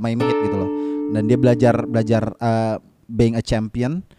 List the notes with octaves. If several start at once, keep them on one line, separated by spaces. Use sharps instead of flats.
D4 A4 A#5